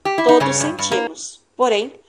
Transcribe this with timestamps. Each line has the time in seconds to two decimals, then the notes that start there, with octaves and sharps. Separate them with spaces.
0.05 G4
0.18 E4
0.29 D#4
0.40 G2 C#3 C#4
0.60 G2
0.79 G2
0.92 A#3